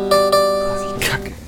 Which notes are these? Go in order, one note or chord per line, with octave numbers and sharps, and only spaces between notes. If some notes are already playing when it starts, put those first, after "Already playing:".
Already playing: B2 G3
D5
D5